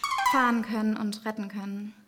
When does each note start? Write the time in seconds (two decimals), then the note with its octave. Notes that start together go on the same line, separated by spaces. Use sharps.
0.04 C#6
0.11 C6
0.18 G5
0.26 B5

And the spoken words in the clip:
fahren können und retten können.